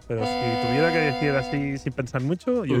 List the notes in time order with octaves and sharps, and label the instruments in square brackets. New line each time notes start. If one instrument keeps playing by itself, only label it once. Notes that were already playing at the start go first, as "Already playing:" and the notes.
[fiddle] B3 F5